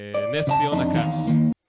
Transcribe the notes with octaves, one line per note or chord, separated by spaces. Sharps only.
D5
C#3 D5 A5
F2 D4 D#4
E2 D#3 F5
D#3 A#3